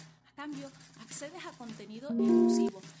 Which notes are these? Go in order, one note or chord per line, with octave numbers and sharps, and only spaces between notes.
A#3
G4
F4